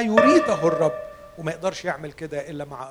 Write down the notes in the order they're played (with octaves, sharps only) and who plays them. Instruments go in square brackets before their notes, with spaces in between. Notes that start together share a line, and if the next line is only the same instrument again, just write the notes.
[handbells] D5 D#5 D6 A6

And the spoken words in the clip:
يريده الرب. وما يقدرش يعمل كده إلا مع